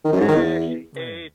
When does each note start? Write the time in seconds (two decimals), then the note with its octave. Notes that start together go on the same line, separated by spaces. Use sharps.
0.05 D#3
0.13 F#2
0.21 G#2
0.28 D#3
0.36 E2